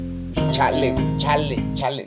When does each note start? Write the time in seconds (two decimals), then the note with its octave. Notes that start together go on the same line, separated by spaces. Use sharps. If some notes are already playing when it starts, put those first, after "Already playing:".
Already playing: F1 F2 F3 C4
0.36 F1 F2 D#3 F3 C4
0.48 C3
0.72 C3
0.96 A#1 G#2 D#3 G#3 C4
1.57 A#1 G#2 G#3 C4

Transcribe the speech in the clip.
Dije, chale, güey, chale, chale.